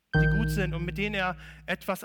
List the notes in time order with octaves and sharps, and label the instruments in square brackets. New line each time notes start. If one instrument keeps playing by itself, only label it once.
[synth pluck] A#1 D#3 G6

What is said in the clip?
die gut sind und mit denen er etwas